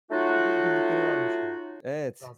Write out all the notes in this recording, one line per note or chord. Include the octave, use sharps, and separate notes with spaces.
F#3 A3 D#4 F4 F#4